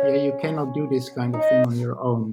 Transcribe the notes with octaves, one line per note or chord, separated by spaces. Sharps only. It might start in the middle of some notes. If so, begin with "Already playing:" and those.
Already playing: C#4
D#4